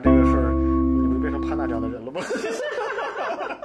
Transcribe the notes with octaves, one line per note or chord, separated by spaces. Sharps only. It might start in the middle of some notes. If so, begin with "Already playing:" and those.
C#2 C4 E4 C#6